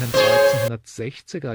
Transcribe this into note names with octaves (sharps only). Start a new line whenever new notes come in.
G#4 C5 C#5